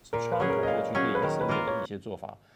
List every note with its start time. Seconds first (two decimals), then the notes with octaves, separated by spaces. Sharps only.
0.13 A#2 A#4
0.32 B4
0.40 F#3 C#4 G#4
0.50 A#4
0.63 D#5
0.67 A#2 F5
0.95 F#3 C#4 G#4
1.15 B4
1.22 D#3 A#4
1.41 B4
1.49 A#3 F4 A#4
1.68 C#5